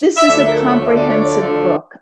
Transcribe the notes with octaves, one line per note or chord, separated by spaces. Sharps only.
E5
D2 D3 F3 A3 D4 D5
A#4
C#5
D2 D3 F3 A3 D4 E5
D5
C#5
D5
D2 D3 F3 A3 D4